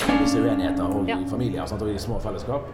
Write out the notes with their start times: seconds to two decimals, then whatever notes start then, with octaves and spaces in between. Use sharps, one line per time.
0.08 C#4 D4 F5